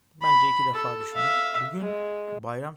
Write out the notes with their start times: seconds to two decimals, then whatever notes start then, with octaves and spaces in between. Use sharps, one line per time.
0.22 B5
0.74 A4
1.14 E5 F5
1.81 G#3